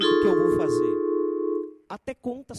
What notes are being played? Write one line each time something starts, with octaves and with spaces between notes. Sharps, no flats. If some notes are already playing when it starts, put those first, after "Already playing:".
D#4 F4 G#4 A4 C6 C#6